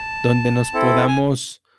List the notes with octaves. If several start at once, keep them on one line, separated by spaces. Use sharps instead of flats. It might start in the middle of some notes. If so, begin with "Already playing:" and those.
Already playing: A5
C4 E4 A4
G#5